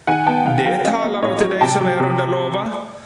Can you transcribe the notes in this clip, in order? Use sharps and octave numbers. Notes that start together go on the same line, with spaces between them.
D#3 F#5 G#5
B3 G5 A5
D#3 F5 G5
F#3 F5 G5
C#4 D#5 F5
A#3
A2 C#5 D#5
F#3
C3 G5 A5
F#3
C3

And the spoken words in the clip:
det taler til dei som er under lova,